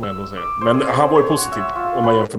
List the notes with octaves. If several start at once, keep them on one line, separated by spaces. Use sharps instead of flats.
E6
D6
C5
G#4
C4
C#5
F#4
E5
F4
B4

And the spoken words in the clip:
man ändå säga. Men han var ju positiv om man jämför